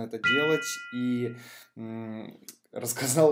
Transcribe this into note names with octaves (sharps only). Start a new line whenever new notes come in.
F6 B6 D#7 F#7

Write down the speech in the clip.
это делать и рассказал